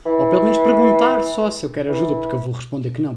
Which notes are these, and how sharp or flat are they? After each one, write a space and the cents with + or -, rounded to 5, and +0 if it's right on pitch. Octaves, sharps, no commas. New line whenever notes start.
E3 -20
E3 -20